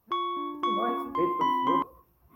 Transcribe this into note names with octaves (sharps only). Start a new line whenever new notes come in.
F4 C#6
D4
F4 C#6
C#4
F4 C6
C4 B5
C#4 C6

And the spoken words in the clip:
Eu tenho maior respeito pelo Senhor.